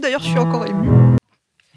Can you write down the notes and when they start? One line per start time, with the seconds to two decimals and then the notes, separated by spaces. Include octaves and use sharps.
0.21 E3
0.84 E2 G#2 B2